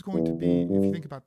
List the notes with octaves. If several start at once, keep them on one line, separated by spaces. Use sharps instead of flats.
E2
F2
G2